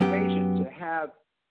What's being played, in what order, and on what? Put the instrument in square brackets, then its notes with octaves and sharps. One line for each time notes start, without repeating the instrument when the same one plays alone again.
[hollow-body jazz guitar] F#2 B3 G4